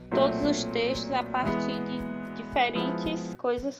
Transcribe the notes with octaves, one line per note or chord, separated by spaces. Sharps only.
A#2 F#3 A3 C4
E3 G#3 B3
F3 G#3 B3 E4